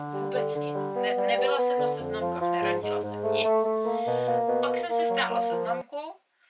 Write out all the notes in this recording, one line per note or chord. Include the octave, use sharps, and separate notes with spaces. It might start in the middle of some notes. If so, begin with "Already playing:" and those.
Already playing: D3
G3
D3
D3
G3
B3
G3
B3
B3
D3
F2
F3
F3
G#2
G#2
G#2
A3
A3
A3
A#3
B2
A#3
B2
A#3
A#3
F#3
A#3
F3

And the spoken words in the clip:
Vůbec nic. Ne, nebyla jsem na seznamkách, nerandila jsem nic. Pak jsem si stáhla seznamku,